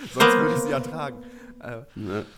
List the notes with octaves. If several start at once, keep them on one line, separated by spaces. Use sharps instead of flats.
A#3 B3 A#4 C5